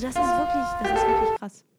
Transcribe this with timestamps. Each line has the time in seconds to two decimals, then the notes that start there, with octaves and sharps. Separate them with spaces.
0.16 F4
0.84 G4
0.96 A4
1.09 A4